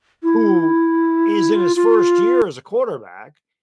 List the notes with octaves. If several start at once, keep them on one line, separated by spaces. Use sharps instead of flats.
E4
F4
F4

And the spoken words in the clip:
who is in his first year as a quarterback,